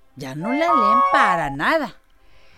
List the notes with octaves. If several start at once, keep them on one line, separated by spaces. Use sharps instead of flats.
D5 F5 A5
C#5 F#5 A#5 C#6 D#6
E5 G#5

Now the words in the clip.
Ya no la leen para nada.